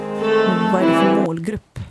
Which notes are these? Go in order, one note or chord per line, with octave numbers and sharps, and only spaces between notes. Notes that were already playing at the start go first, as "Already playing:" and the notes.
Already playing: D#3 G#3 C4
A3 A4
D3 E3 G3 C4 E4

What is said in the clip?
vad är det för målgrupp?